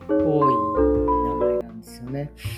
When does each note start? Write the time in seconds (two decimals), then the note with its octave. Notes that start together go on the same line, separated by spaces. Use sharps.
0.09 D#4 G#4 C#5
0.42 C6
0.75 D4 F4 A4 C5
1.08 B5
1.40 F#4 B4 D5